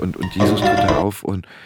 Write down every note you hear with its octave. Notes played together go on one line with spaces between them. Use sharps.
A#5
G#2 D3 F#3 G#3
G3 F#4 F5 A5
D4 F5
E3 A3 D4 B4 C5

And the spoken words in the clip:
und, und Jesus tritt da auf und